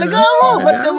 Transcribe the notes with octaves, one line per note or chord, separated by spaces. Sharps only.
D#5
D#5
F#5
F#5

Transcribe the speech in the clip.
laga mo, ba't ka Alaga mo.